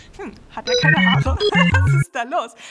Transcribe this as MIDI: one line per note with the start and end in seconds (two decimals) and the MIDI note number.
0.67 0.83 71
0.83 0.94 51
0.97 1.14 54
1.15 1.22 49
1.26 1.35 39
1.41 1.49 68
1.55 1.70 53
1.72 1.87 42
1.87 2.02 49